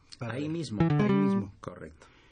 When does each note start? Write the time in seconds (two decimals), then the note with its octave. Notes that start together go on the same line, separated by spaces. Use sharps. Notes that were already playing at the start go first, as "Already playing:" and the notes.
0.80 E3
0.90 D3
0.99 G#3
1.09 G3